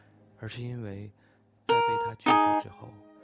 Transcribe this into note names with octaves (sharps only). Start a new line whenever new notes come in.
A#4
D#4 G4 G#4